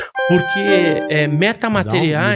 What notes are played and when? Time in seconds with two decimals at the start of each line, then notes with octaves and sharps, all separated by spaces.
0.15 C5 G5 C6
0.67 G3 D#4 D5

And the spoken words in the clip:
porque é, metamateriais.